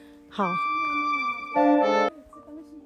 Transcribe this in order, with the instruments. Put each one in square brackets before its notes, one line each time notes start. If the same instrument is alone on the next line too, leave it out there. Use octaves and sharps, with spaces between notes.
[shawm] D6
[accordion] D4 A5 [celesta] C5 F5
[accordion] G#3 [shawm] A4